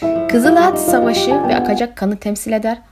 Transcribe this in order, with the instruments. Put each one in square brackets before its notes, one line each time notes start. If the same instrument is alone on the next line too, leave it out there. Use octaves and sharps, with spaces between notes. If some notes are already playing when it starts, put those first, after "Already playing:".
[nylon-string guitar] A3 [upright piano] E4 E5
[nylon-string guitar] F3
A3
[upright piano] F4 F5 [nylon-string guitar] G4
[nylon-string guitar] G3
D#4
[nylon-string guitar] F3 [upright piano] F4 F5
[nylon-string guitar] G4
G4
[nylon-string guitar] D3 [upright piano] G#5
[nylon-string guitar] B3 [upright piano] G5
[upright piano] F#5